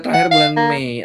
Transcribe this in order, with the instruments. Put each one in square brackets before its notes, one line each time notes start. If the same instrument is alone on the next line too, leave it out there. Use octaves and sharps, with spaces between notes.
[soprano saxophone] F#5
F5
A#3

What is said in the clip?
terakhir bulan Mei